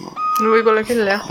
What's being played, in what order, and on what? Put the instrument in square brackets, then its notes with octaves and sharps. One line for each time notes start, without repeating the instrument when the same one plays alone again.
[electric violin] D#6